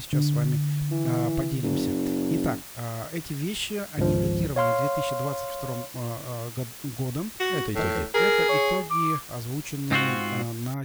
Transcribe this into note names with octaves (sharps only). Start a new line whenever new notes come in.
D3
E3
F#1
G#1 C#2 F3
C#5 F5 C6 F6
F#4
A2
G#4 A#4
C#5
D6
G#2 C4 F4 F#4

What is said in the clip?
сейчас с вами поделимся. Итак, эти эти вещи, они датированы 2022 а, а, годом. Это итоги. это итоги, озвученные а, на